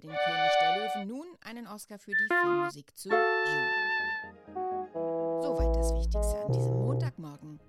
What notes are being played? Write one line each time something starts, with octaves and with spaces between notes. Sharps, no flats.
D5 F#5
A6
F4 A6
D#6
F#4 A4 F5 A5
F#4
E3
A1
G#3
C2 B2